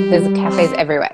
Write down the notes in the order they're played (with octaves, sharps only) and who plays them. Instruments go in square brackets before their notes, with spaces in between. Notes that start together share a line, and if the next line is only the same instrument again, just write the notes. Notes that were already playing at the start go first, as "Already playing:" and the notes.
Already playing: [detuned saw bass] G3 [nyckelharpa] G4
[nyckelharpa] C4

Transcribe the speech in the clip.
Mm-hmm. There's cafes everywhere.